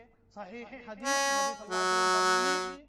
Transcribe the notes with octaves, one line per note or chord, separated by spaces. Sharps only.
C#4
F#3